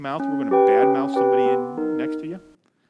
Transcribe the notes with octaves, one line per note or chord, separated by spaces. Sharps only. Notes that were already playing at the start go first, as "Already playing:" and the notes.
C#4
G4 B4 G5
C#4
G4 B4 G5
B3
D#4 A#4